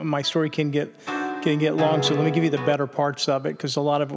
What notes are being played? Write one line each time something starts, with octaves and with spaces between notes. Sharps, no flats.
E4
D4 D#4 F#4 A4 C5 D5
C#3 E3 F#3 G#4 F5 C6
B3 C#5 D5 E5
F#3 B3 F#4 G#5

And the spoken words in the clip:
my story can get can get long. So let me give you the better parts of it because a lot of it